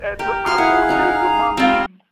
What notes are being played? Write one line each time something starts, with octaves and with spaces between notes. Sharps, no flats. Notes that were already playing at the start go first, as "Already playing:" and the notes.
G4 A#4
F#4 G#4 C6 F6
E4 G#4 F5 F#5
C#4 D#4 C#5
G3 C4 F4